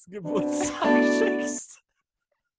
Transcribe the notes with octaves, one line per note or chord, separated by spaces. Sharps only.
B2 C4 D4
B2 A3 B3 D4 E4 F#4 D5